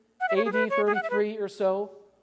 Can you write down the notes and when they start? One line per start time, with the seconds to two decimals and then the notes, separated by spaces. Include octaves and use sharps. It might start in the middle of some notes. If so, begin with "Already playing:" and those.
0.20 F#5
0.29 E5
0.36 C#5
0.45 G#4
0.53 B4
0.70 C#5
0.86 G#4
0.95 F#5
1.03 E5
1.10 B4